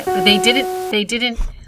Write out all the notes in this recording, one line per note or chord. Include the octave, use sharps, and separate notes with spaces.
F#4